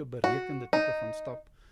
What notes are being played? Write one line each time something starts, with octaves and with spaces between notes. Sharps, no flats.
F#4
D#4